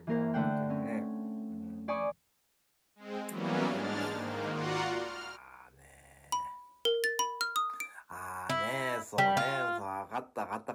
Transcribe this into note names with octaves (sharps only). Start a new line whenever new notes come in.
E3 A#3 A#4 C5
D3 A3 C5 F#5 G5
C4 C#4
C5 D5 G#5 B5 C#6 D#6
G#3 C4
E3 F#3 G3 A#3 B3 C#4
G#2 G#3 D4 F6 A6
G#2 D#3 A#3
F4 F#4 D5 F#5 A#5 C6
F6
B5
A#4
A6
B5
F6
D#6
D7
E4
G3
F4